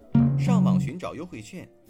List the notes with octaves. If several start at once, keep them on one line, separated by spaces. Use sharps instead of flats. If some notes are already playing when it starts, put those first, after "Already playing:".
E1 D#2 C#3 A#3
F#3